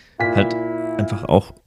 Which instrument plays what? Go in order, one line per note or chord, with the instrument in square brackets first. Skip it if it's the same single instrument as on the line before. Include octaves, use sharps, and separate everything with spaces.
[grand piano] A#2 B6 [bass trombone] E4